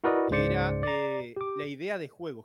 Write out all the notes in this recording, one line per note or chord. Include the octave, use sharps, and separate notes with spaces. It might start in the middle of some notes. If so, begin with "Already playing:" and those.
E4 F#4 A#4 B4 D5 D#5
C#2 G#2 C#3 C5 D5 C#7
D5 A#5
G4 D6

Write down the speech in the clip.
que era eh, la idea de juego.